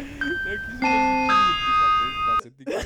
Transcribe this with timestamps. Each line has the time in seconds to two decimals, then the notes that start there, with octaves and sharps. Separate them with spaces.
0.21 G6
0.82 C4 A5 C7 D#7
1.29 D#6 E6 G6 G#6